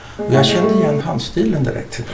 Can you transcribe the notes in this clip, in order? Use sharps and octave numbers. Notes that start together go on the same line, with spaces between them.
G#3
A2
G#3
A3